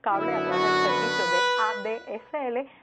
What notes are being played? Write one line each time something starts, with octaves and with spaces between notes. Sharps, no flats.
F#2 D3 F#3 B3 E4
F#4
B4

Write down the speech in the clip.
cable a través del servicio de ADSL